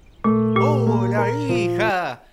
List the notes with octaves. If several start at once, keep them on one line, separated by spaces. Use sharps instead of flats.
A#2 A3
A#2 G4
A#3
A#4
F3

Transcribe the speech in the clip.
Hola, hija.